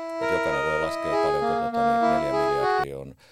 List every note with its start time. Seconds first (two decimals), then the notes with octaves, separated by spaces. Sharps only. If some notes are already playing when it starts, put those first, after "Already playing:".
Already playing: E4
0.21 A#4
0.52 D#5
0.81 E4
1.12 G#4
1.41 A#3
1.72 A#3
2.02 E4
2.32 G#4
2.62 F#4